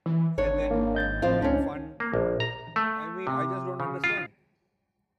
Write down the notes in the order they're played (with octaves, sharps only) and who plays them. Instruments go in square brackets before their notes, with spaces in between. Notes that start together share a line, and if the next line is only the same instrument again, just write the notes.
[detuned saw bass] E3
[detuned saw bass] G#1 [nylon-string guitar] D4 C#5
[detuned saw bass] G#1 [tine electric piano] A#3
[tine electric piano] D#5 G6 A6
[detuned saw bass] A2 [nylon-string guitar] F3 C4 F4
[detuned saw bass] C#2 [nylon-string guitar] C#4 D4
[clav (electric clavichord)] A#3
A#1
A#5
A3
C3
C#3
F4